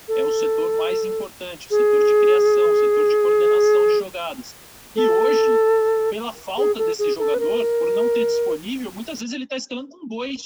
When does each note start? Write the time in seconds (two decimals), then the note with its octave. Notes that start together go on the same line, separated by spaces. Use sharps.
0.08 A4
1.71 G#4
4.96 A4
6.57 G#4
6.78 A4
6.99 G#4
7.19 A4
7.34 B4
7.40 A#4